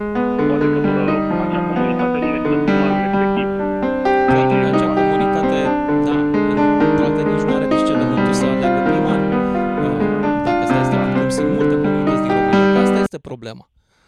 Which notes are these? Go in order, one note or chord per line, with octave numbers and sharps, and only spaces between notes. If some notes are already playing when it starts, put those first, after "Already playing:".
Already playing: G#3
B3
D3
D3
G3
D#4
F3
F3
B3
B3
D#4
D3
G3
G4
G3
G3
D4
C4
G4
C3
G3
D#4
G4
G3
C4
D4
D3
D3
G#3
D4
D#3
D#3
G#3
C4
D#4
B2
G3
C4
F4
D#3
G3
B3
F4
D3
G#3
D4
F4
C3
G3
C4
D3
D3
G3
D#4
G4
G3
B3